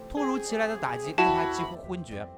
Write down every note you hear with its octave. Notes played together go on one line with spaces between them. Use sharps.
G#4
E4 F#4 A5 B5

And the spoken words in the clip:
突如其来的打击令他几乎昏厥。